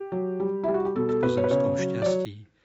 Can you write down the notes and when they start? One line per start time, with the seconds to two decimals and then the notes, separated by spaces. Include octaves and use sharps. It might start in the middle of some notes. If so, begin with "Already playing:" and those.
Already playing: G4
0.12 F#3
0.40 G3
0.63 G3 E4
0.74 F#4
0.85 G4
0.96 B2 A4
1.09 A4
1.23 B2 B4
1.37 C#5
1.44 B4
1.50 C#3 C#5
1.78 F#3
2.02 D5
2.06 F#3 C#5